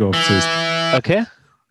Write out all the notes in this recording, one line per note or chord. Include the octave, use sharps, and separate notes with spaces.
E3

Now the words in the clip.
aufzählst. Okay?